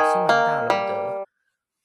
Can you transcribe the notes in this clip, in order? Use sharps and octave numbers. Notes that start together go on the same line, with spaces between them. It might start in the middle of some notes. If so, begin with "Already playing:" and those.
Already playing: D#3 G#5
A#3
G3